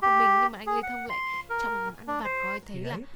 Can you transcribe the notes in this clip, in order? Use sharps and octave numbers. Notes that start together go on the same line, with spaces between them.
G4
G#4
F#5
C6
A#4
D4
C5